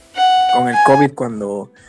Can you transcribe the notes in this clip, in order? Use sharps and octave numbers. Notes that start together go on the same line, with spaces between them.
F#5
G#5